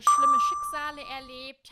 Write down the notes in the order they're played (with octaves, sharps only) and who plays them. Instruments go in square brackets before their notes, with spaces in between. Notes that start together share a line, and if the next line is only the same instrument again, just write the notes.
[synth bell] D6